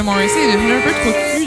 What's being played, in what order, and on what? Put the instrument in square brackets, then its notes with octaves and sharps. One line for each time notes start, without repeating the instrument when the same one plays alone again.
[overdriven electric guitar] F3 A#4 [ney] G#4
[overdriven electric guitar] D4 G4
[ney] D5
[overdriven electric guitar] F4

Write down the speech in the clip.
Morrissey est devenu un peu trop cul